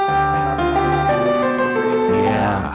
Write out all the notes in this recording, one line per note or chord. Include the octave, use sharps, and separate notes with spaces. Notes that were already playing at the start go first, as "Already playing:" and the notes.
Already playing: G4
D2
D2
D2 F4
G4
C4
G4
B2 D5
D5
B2
C5
B2 C5
A4
B2
A4
B1 A4
G5
B1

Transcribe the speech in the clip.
how far Ellesse has progressed. Yeah.